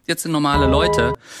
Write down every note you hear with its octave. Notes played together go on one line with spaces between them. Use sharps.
D#2 G#3 B5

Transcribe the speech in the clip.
Jetzt sind normale Leute